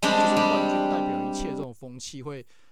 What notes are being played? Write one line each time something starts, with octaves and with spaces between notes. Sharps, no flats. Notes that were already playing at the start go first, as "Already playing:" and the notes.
G3 G#3 C4 D4
G3